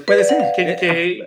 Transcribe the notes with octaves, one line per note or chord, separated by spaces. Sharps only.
B4
D5
F#5
F5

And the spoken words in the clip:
puede ser. Que, Eh, que-